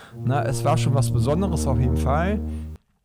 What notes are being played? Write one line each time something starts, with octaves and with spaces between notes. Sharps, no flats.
A#2
D#2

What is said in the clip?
Na, es war schon was Besonderes auf jeden Fall.